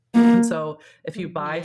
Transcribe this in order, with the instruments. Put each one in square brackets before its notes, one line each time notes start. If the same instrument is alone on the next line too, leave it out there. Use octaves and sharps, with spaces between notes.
[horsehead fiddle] A#3